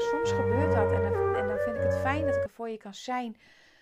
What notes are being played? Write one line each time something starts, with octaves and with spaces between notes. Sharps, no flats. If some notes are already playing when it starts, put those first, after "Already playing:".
Already playing: A#4
G2
F#2
A#4
G4
B4
D5
F#2 C#5
D5
C#5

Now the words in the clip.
soms gebeurt dat. En dan, en dan vind ik het fijn dat ik er voor je kan zijn.